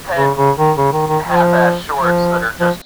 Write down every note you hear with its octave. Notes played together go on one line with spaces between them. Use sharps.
C#3
C#3
D#3
C#3
D#3
D#3
F3
F3
F3